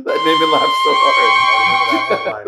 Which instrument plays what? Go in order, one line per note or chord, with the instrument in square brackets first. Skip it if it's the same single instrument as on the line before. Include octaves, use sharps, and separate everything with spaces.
[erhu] C6
[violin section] G5 C#6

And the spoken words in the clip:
That made me laugh so hard. I remember that headline